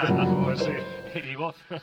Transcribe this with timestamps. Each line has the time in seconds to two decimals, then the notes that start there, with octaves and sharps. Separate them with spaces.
0.08 F#1 G2 F3 F#3 F#5
0.60 C5